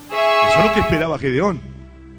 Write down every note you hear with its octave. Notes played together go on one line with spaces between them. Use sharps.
G#4 E5 C#6 E6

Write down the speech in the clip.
Eso es lo que esperaba Gedeón.